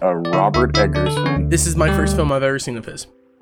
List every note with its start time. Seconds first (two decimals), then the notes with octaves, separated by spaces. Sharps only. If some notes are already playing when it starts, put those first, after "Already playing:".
0.25 D5
0.33 D3 E4 E5
0.54 D2 E4 E5
0.74 D3 E4 E5
0.95 D3 D4 D5
1.06 A4
1.16 D3 B4
1.26 C#4 C#5
1.36 D2
1.58 D3
1.78 D2
1.88 G3 G4
1.99 D2